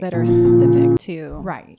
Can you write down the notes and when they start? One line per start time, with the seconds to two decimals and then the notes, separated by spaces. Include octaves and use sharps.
0.13 A#2
0.28 F3
0.45 A#2
0.59 C#3
0.75 C#3